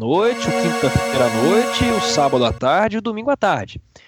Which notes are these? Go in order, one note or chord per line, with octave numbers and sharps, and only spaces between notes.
A#3 C#5 F#5 C#6 C7 E7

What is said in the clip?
noite, o quinta-feira à noite, o sábado à tarde e o domingo à tarde.